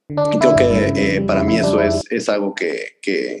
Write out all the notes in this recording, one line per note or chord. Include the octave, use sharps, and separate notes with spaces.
D3
D4
D3
D3 E4
G1
G2
C#3
F2
G3
C#3 E4
F2 E4
G3 D4
E4